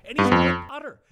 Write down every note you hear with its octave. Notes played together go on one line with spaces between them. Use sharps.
G2
B3
F2